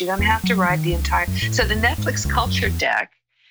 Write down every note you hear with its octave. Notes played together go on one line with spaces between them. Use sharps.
E2
F#3
D#3
C#2
F#2
A2
B1
E2
G#2
C#2
F#2
E2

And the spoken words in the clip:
You don't have to write the entire so the Netflix culture deck